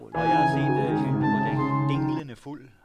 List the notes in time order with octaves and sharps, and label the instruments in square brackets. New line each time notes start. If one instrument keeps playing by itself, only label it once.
[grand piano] E3 [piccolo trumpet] G#5
[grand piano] D#3
C#3
C#3
D#3
F#3
G#3
D#3
C#3
C3
G#2
[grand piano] C3 [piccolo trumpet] A5
[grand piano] C#3
D#3
[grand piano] C#3 [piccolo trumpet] C6
[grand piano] D#3